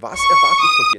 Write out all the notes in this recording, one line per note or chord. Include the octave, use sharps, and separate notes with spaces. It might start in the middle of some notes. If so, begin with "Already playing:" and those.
C#6
D#6